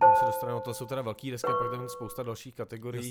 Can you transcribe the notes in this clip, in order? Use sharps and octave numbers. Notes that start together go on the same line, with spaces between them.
C5 A5
B4 C#6